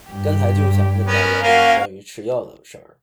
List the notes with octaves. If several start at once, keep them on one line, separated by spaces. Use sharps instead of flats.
G2 G4
B3 C#4 A#4
A#3 C#4 F#4 A#4 F5